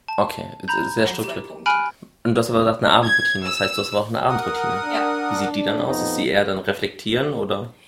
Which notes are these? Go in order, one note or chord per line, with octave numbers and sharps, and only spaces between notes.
A5
A#5 B5 G6
G4
G#5 B5 F6 F#6 D7
G#6
E6
A#4 F#5 D#6
D4
F2 B3 D#4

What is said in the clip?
Okay, sehr strukturiert. Und du hast aber gesagt, eine Abendroutine. Das heißt, du hast aber auch eine Abendroutine. Ja. Wie sieht die dann aus? Ist die eher dann reflektieren oder?